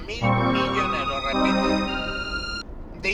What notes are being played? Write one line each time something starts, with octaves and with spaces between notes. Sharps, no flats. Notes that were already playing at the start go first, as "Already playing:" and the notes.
A#2 G3 C4 C#6
D#6
G3 C4 D#4
F6